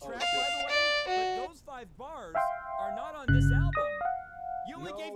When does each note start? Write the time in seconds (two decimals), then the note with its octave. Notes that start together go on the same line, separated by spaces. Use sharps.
0.20 F5
0.70 D5
1.08 F#4
2.35 E5 F5 G5 C6
3.28 G1 C#3 F#6
3.73 D5 D#6 A#6
4.01 F5 F#5